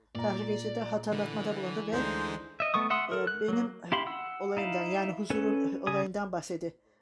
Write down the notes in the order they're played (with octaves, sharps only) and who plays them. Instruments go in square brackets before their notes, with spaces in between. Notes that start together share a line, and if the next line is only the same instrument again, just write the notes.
[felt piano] A#2 A#5 [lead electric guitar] D5
[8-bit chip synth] D3 [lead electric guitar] E3 B4
[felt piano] D2 [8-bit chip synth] D3 G#3 D#4 [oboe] C5
[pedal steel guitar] D#5 E5
A3 B3 C#6 D#6
E5 F#5 C6 D#6
A4 A#4
F#6
F#3 A#3
E4 G4 F5 B5 C6
F#5 E6
D#4 E4 F5
C#4 A4 B4
C#3 G#5 D#6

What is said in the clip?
tahrik cedide hatırlatmada bulundu ve e, benim olayımdan yani huzurun olayından bahsetti.